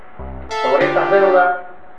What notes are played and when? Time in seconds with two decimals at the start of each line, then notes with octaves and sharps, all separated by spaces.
0.19 C2
0.51 A4 E5 F5
0.80 D3 D4 F4 G4